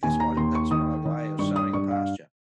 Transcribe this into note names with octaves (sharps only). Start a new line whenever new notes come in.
D#2 G#5
A#5
D#2 C6
C#6
D#3 D#6
D#3
G2 C#6
D#6
G2 C#6
F5